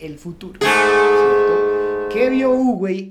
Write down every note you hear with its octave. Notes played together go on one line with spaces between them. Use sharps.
G#2 A3 G#4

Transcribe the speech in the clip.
el futuro, ¿cierto? ¿Qué vio Uwei